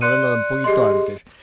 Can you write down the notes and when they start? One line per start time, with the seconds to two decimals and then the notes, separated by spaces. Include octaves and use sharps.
0.01 D5 C6 F#6 C#7 D#7
0.64 G4 G#4 D#5 C6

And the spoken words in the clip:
hablando de un poquito antes.